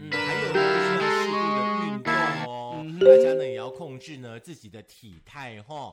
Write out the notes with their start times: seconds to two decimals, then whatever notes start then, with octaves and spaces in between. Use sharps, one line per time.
0.13 D3 A#4 B4 E7
0.55 F#3 E4 G4 F5
1.01 G#3 A4 A#5 C6
1.33 D#5 C#6
2.06 D#2 A#3 E4 A5 G#6
3.01 G4 C5